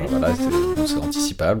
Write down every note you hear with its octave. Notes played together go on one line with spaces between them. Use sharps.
C4
B3
C4
F4
F#4
D#4
D4
D4
D4